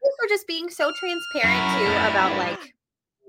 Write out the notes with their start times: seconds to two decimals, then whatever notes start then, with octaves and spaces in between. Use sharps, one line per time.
0.80 F6
1.44 F#2 E4 A#4 C#5
1.86 E2 G2 A3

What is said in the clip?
you for just being so transparent too about yeah. like